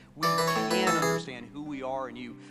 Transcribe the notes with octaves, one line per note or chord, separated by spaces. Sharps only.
E3 D5
E3 B4
C#5
A2
A2 B4
E3 A4
E3 G#4